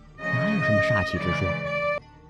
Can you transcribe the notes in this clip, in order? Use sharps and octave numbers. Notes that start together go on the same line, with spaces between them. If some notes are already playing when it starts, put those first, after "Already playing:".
C#3 F3 A3 D#5
C#3 E3 G#3 D5
D5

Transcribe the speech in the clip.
哪有什么煞气之说？